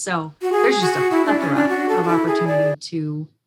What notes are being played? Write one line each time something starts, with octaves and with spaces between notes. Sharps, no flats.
F#4
G#4
F#4
E4
D4
C#4
D4
F#4
A4
F#4
E4
G#4
D5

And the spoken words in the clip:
So there's just a plethora of opportunity to